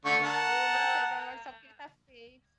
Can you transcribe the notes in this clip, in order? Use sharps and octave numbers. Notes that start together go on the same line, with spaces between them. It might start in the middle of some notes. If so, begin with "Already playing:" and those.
D3 A3 C#6
A#4 F#5 A5